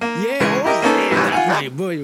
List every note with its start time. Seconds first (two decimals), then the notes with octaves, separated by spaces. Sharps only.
0.01 A#3
0.40 C#2 C#3 E3 G#3
0.64 E4 G4 A#4 D#5
0.82 A#3 B3 C#4 D#4 A4
1.11 G#2 C3 E3
1.32 F4 F#5 G#5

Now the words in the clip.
Yeah, oh yeah, that's my boy.